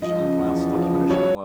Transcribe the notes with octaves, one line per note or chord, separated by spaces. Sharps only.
F3 D#5
C#3
E2
E2
F3
C#3
F#3 C#5